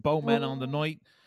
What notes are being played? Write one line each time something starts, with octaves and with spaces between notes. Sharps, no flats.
A#3